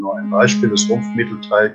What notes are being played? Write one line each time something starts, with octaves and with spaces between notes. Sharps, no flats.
G#3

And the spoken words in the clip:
nur ein Beispiel. Das Rumpfmittelteil